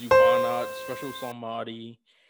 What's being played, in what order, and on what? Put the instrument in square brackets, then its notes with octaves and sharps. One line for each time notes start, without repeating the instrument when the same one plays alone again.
[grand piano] C5